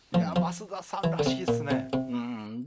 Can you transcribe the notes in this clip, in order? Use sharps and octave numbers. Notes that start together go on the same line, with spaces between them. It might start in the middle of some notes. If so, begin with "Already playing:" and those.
F3
F3
E3
D3
C3
A#2
C3
C3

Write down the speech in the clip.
いや、うん増田さんらしいっすね。うん。